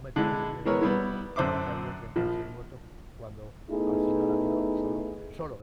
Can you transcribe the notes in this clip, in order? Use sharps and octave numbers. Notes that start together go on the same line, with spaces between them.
D3 G#3 E4
E3 G#3 B3 A#4 C#5
G3 B3 E4
F#2 D3 C5 E5 D6
A#1 F3
A3 B3 D#4 E4 G#4